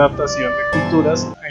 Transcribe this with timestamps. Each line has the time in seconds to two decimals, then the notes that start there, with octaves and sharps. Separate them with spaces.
0.13 D5
0.73 G2 B2 E3 A4 C5 G#5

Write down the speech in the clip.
adaptación de culturas